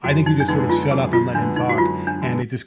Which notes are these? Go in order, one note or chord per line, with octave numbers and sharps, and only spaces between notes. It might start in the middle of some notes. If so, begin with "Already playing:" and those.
F#2 F#4
D#4
D4
D3 G#3 B3 D#4
F4
F#2 G#4
F4
D3 G#3 B3 D4
D#4
F#4
F#2 F4
D4
D3 G#3 B3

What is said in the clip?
I think you just sort of shut up and let him talk, and it just